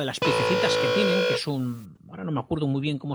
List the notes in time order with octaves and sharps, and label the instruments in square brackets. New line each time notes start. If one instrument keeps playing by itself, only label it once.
[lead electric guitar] A4 B4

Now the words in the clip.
de las piececitas que tienen, que es un, ahora no me acuerdo muy bien cómo